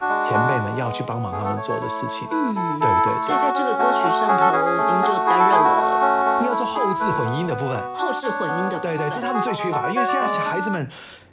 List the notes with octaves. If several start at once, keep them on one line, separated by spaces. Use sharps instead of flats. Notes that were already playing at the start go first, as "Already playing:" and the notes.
Already playing: D4 F#4
G#3
D4
G#3
B3
B3
A3 G#4
A4
A3 C#5
C#5
E4 C#5
A3
E4 B4
E4 A4
E4 A4
A3
F#4
C#4
A3 F#4
F#4
C#4 G#4
A4
C#4 G#4
G#4
A3
F#4
E4 G#4
A4
A3 G#4
F#4
A3
C#4
A3
E4
E4 G#4
A3 B4
B3
B3
F#4
D4
D4 C#5
B3
D4
F#4
F#4 C#5
G#4
G#3 A4
G#4
F#4 A4
B4
F#4 C#5
D5
G#3
D4